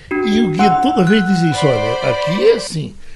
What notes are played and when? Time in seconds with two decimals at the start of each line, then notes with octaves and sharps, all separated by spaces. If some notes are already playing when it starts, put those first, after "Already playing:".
0.11 D4 F#4
0.59 F#5 C6 E6
1.07 F#6
1.51 C5 D5 B5